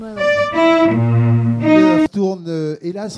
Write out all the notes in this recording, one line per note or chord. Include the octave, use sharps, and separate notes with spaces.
D5
E4
A#2
D#4